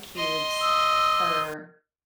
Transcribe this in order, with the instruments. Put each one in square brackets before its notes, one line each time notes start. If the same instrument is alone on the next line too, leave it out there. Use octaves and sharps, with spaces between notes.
[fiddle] D#5 C6
[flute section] D#6 E6